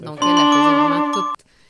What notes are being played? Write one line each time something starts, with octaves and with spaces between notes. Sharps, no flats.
D4 C6
C6
D6
D6